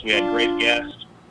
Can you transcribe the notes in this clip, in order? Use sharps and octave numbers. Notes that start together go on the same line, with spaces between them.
D4 F4